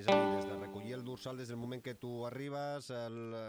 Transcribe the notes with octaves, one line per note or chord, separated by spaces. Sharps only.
G3 D4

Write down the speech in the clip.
És a dir, des de recollir el dorsal des del moment que tu arribes, el,